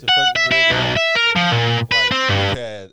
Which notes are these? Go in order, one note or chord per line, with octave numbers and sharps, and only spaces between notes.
F#5
E5
E4
B1
E5
A#4
F3
A#2
B4
C4
G2